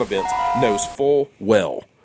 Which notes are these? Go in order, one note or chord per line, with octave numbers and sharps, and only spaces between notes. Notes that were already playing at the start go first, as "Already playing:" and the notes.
A#5
F#5
B5
F5